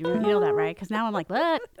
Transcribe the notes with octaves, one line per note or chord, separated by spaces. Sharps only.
B4
A3
G#4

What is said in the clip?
You, know- you know that, right? Because now I'm like, what?